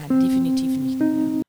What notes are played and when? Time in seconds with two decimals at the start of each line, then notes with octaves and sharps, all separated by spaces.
0.10 C4
1.01 D#4